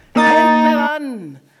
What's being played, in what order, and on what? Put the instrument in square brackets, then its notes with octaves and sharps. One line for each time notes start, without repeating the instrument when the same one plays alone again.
[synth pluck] A#3 D#6 A6 [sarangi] D#4